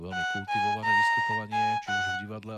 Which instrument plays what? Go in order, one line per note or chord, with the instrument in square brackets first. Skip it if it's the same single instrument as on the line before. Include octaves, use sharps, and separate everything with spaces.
[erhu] F#5
G#5
A#5
G#5
F#5